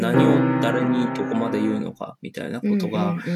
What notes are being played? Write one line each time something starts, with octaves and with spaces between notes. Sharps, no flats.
C3 D#3 E3 C#4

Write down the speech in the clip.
何を誰にどこまで言うのかみたいなことがうんう